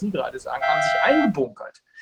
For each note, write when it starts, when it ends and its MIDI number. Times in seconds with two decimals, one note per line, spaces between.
0.62 1.24 76
0.62 1.24 77
0.62 1.24 79